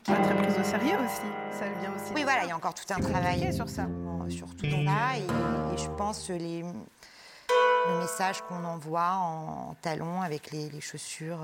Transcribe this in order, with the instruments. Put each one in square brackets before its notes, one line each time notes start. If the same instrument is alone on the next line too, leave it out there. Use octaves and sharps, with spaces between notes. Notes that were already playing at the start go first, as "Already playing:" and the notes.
[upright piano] G#2 D#3 F3 G3 G#3
[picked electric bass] D1 E2 G#2 C3
F2
[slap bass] D3
[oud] D#2
[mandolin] A3 B4